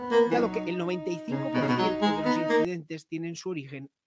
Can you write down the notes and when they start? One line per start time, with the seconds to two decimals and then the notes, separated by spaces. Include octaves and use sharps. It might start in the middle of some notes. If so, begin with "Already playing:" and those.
Already playing: B3
0.11 A#3
0.31 E3
0.35 F#3 D#4
0.83 D#4
1.30 C#3 D#4
1.54 B2
1.61 C#3
1.68 B2
1.78 F#3 D#4
2.02 G#3
2.25 B3
2.49 A#3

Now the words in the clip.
dado que el 95% de los incidentes tienen su origen